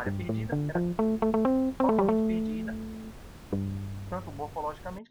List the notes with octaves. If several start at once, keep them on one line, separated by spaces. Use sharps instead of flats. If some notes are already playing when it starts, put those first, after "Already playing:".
G2
A2
D3
F3
A3
A3
A3
C4
C4
A3
G3
A3
G2